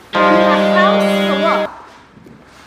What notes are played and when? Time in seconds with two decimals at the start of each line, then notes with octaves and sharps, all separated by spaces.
0.15 F3 G3 G#3 D#4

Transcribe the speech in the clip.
be a house for what?